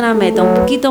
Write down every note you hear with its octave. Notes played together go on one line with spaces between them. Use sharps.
A3
F#3 A3
B4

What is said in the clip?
una meta un poquito